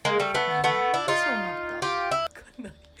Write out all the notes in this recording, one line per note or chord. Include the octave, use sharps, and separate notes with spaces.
G#3 A#3
G3 A3
A3 B3
A3 B3
D4 E4
D#4 F4
F4 G4
E4